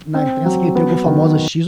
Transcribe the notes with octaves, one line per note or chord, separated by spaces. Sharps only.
C4
F#3
B3
D#3